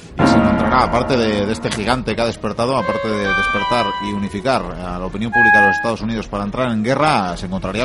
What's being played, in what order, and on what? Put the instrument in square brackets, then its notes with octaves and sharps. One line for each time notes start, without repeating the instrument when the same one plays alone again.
[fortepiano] D#2 A2 C#3 C4 D#4
[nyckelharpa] C5 C#5
G5 D6
B5
[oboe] G#5